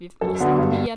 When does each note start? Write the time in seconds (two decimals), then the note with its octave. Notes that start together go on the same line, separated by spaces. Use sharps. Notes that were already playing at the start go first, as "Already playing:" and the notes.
0.21 F#2 A4
0.40 D3 F#3 B3
0.58 G2